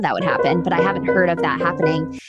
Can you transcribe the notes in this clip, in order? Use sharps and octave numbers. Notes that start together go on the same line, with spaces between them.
C#5
C5
B4
F2 A#4
D3
B4
F2
B4
F3
F2 A#4
D3 C5
F2 B4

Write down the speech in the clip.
that would happen. But I haven't heard of that happening